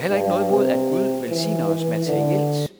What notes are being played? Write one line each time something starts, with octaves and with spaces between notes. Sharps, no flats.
G2
C3
E3
E3
D3